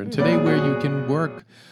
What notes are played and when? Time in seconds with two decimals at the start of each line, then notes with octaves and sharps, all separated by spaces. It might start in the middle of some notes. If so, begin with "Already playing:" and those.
0.19 A#2 F#3 B3 D5
0.32 G#4
0.46 F#4
0.58 G#4